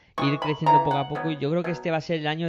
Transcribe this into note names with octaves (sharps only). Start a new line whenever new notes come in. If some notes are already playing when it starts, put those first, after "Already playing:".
C#3 E3 G#3 C#6
B5
C#3 E3 A#5
F#5
B2 F#3 B3
B2 F#3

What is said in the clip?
ir creciendo poco a poco y yo creo que este va a ser el año